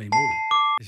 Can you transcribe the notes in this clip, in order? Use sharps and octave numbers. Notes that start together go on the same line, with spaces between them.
A5 C7
A5
D6